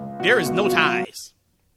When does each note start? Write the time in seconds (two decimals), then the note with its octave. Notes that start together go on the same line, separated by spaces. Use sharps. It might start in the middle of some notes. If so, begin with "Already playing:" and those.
Already playing: C#2
0.20 B2 F#4
0.46 C#2
0.59 F#4
0.72 F#3 F4
0.84 F#4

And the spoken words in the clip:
There is no ties